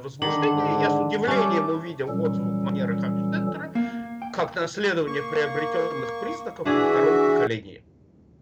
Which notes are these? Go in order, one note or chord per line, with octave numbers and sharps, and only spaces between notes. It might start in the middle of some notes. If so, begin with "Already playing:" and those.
D3 D#3 D4
G#2
G3 A3 C#4 A5 D6
A#2 E3 F#3 G3 C#4 A4
A#3
G5
A#3 C#6
E3 D4 F#4 G#4 E5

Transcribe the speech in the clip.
возбуждение. Я с удивлением увидел отзвук манеры Хахштеттера как наследование приобретенных признаков во втором поколении.